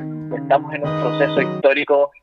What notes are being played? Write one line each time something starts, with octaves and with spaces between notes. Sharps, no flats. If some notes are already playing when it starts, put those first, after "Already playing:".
Already playing: D#3
C#3
D#3 G#3 D#4 B4 D#5
F#3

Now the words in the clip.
mm, estamos en un proceso histórico